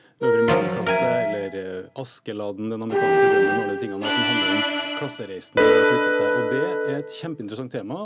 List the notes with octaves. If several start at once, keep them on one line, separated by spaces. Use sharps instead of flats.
A#4
F3 F#3 F4
A#4 E5 G#5
G4
D4 E4 E5 F#6 D7
D4 A4 B4 D#5